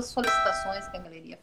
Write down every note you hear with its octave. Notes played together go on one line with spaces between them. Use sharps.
E5 G5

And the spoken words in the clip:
as solicitações que a galeria